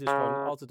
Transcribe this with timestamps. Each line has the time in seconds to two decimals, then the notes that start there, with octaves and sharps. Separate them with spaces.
0.07 C#3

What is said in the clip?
dus gewoon altijd